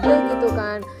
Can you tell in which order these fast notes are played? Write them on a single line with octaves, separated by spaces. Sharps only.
C4 A#4 D5 A#3